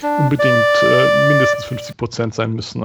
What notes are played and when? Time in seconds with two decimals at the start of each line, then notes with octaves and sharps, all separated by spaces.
0.03 D4
0.39 D5